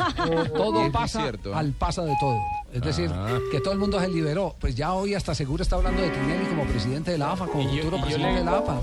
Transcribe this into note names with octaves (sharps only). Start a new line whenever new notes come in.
E3
D#3
E4
G#5
G4
G#3 B3 C#4 F#4 G4
B4 C#5
G#4 A#4 G#5 A5
C#5
A#3
A#3 B3 B4
D4 A4 F5 G#5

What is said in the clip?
Todo es pasa cierto, ¿eh? al pasa de todo. Es decir, Ah. que todo el mundo se liberó. Pues ya hoy hasta seguro está hablando de Tinelli como presidente de la AFA, como Y futuro yo presidente le- de la AFA.